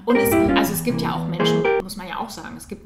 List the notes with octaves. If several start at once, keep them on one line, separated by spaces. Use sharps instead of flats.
C5
G#2 G4 A#4
E4 G4
G3 A#3
C#4 F4
E2
C3 E3 A#3
E2
E3 A#3 G#4 C5
G4 A#4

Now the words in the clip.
Und es, also es gibt ja auch Menschen, muss man ja auch sagen, es gibt